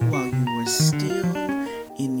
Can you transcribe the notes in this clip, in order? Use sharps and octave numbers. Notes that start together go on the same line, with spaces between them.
A#2
F#4
C3
A#5
F#4
D#3
D3
F4
F3
D4
C#4
A#4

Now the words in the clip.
while you were still in